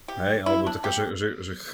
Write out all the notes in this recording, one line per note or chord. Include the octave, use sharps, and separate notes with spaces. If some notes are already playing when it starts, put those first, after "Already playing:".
G4
E4
D4
G4